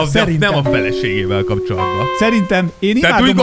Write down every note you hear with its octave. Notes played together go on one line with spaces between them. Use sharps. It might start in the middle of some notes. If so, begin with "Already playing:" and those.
C#4 F#4 D5 D#5
C5 F#5 B5 C#6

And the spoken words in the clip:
Az de szerintem. nem a feleségével kapcsolatban. Szerintem én Tehát imádom úgy a...